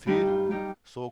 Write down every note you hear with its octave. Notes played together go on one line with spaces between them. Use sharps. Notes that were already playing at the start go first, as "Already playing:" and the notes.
G2 G3 D#4 G4
F4
G3 D#4 G4